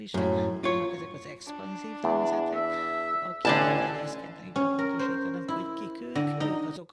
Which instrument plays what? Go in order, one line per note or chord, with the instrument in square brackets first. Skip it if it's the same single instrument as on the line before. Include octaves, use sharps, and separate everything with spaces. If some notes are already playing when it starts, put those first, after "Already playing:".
[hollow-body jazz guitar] F#2 A2
F4 C#5
[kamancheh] D4
[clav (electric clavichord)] E2
[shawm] E5
[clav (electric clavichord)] A1 [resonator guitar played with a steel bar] D3 D5 A5 [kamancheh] G#5
[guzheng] C#4
A#4
C5
E4
D3
D#4